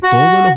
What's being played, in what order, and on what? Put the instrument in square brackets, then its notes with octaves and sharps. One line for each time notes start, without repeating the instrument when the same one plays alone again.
[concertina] F#4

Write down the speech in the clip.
todos los